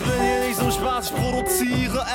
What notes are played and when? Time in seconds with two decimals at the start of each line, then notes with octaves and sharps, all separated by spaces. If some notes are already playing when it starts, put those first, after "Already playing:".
0.19 G4
0.62 G4
1.37 G4
1.47 F#4